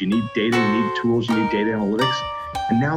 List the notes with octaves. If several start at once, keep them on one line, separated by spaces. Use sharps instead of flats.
C#5
F#4 A4 B4 C5
D#4 G4 A#4
D5 A#5
G5